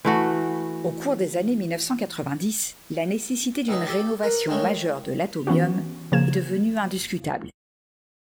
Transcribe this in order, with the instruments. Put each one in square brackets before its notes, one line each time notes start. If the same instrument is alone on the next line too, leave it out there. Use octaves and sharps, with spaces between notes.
[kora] E3 A3 F#4
[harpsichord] C#2 D#4 G#4
G4 A4
A#4 B4
D#3 G#3 A3 C#5
[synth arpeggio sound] E3 B3 C#4 F#4
C#3 F3 A#3 G#6 E7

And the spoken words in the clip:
Au cours des années 1990, la nécessité d'une rénovation majeure de l'atomium est devenue indiscutable.